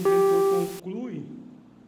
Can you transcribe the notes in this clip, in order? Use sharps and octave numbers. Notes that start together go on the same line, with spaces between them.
G4